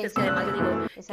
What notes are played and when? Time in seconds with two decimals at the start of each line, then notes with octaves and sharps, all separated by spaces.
0.16 E2 C#3 G#3 E6
0.26 F#6
0.37 E6
0.47 E6
0.58 F#2 E3 A3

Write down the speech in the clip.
¿Qué es que además yo digo, Exacto.